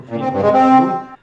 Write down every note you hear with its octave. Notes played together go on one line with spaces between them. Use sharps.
A#2
C4
G2
G#3
C4